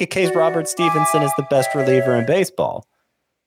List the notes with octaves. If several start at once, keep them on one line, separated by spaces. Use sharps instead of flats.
F#4 D5
E5 G#5 D6
C#5 D#5 E5 G5
C#5 E5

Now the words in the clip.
a case Robert Stephenson is the best reliever in baseball.